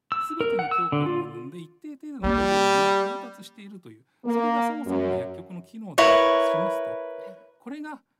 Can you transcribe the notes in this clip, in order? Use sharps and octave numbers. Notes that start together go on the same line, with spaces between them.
E6
A#4
F#5
E6
D3
F4
G3 A#3 C#4
A#3
F#2
E4 A#4 B4 C#5